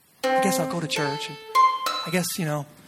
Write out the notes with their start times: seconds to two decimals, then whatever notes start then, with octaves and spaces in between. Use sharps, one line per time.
0.24 C4
0.96 A4
1.55 C6
1.86 E6